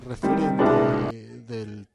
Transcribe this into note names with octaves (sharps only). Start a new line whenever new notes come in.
D#3 G3 C4
C2 B2 G#3 B3 D4